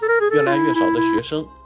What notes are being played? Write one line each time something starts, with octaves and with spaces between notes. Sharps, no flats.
A4
A#4
G#4
A4
F4
E4
E4
E4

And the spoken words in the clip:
越来越少的学生，